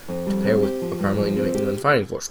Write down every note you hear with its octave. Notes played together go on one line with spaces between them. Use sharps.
F2
G3
C4
G4
F3
G2
F3
C4
G4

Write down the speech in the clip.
to pair with a primarily New England fighting force.